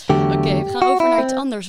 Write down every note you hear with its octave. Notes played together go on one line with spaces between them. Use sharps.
E2 D3 F#3 A3 G4
F#4
E4
C4